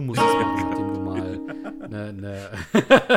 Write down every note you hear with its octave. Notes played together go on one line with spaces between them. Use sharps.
C#4 D#4 A#4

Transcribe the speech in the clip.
musst es machen, nachdem du mal eine, eine,